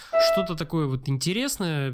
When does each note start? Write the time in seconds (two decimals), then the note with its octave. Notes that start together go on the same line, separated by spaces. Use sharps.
0.13 E5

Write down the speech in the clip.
что-то такое вот интересное.